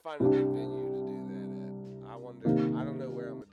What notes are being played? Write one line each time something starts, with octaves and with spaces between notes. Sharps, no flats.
C2 C3 G3 D4 G4
C3 D#3 A#3 D#4